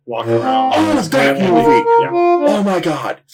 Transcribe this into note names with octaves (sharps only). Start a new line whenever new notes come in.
A#2
C4
G#2
C#3
C3
A#3
A#4
A#4
C#3
F4
D4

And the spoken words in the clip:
walking around. Oh, that movie! Yeah. Oh my god.